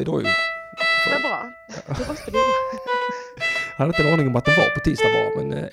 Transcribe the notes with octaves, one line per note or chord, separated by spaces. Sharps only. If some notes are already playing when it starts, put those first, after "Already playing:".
E5
E5
C5
B4
E5
E5
D5
A4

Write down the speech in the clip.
idag ju. För- Vad bra. Det måste du. Jag hade inte en aning om att det var på tisdag bara, men eh,